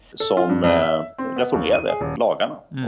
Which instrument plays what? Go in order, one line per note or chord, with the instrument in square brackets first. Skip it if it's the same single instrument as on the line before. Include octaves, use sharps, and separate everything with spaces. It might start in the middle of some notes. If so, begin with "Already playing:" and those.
[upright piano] A4
F4
G2
F2
E5
C4
B3
D#2
D#7
G#4
D#1